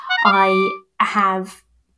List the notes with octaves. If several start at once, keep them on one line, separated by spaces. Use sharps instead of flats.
F#5
A#5
F5
D6